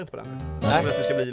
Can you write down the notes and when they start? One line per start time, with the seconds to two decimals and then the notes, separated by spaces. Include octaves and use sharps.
0.24 C3
0.40 D#2
0.61 D2 A#3 C#4 F#4 C#5
0.88 B4 D5 E5